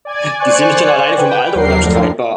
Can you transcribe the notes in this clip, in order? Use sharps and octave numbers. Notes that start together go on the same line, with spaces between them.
D5 G#5 G#6
C5 D5 G#5 C#6 F#6
B4 G5
D#2 F#3 D4 A#4 C7
F#2 A2 D3 F3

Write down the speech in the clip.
Die sind schon alleine vom Alter unabstreitbar.